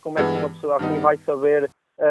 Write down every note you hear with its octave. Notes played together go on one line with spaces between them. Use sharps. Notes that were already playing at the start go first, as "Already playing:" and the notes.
G2 E3 G#3 B3 E4
G2 D#3 G3 B3 D#4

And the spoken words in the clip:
Como é que uma pessoa assim vai saber